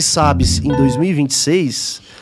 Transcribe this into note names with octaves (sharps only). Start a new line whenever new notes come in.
F2
D2 A#2
B4 A5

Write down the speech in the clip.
sabe, se em 2026,